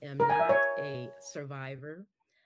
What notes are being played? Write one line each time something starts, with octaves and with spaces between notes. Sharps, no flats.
A#4
G#5
E5
C#5